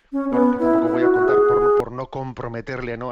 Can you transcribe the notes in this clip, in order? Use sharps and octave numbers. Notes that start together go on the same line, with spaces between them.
C#4
B3
E4
E4
F#4
F#4
G#4